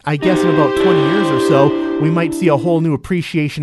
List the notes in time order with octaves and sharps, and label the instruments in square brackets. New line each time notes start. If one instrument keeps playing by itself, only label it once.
[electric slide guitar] D#4 F#4 [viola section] G4 C5
[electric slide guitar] D4 E4